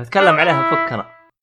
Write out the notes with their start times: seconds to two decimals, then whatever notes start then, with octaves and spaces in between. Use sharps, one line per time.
0.20 D4
0.29 D#5
0.38 A#4
0.48 E4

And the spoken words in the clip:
اتكلم عليها فكنا